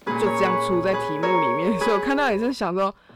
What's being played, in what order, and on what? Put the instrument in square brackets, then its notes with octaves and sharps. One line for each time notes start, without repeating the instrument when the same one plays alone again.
[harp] A#2 A#3 C#4 G#4 B4
A#4 C#5
G#4 B4
G#4 B4
A#4 C#5
G#4 B4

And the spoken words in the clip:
就这样出在题目里面，所以我看到也是想说。